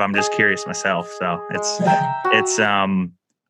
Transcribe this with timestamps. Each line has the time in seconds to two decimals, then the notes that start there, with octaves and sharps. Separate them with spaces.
0.14 G#4 D#5
1.55 G#3
1.86 E5 G5 A#5
2.24 F#4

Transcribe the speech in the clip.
I'm just curious myself. So it's it's um